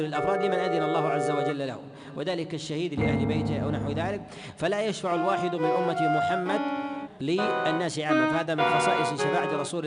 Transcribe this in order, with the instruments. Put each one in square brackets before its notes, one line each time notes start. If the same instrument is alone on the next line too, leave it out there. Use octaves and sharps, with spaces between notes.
[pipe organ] G4 G#4 A#4 D5 F#5
[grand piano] G#1 D2 A#3 C7
[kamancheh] F4
F#4 B4
F5
C#4 D4
[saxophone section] C3 E3 F#3 B4 D#5 F#5
D#4
G2 A#3 F#4 B4 F5
F#3 G#4